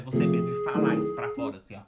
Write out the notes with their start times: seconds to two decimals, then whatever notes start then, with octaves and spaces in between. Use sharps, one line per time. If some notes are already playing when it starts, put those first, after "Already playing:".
0.13 C3 F3 A3 C4 G#4
0.74 D#3 F#3 A3 C4 E4
1.37 C#4